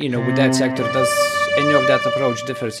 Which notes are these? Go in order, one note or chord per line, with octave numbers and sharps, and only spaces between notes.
C3
D5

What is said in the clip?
you know, with that sector, does any of that approach differs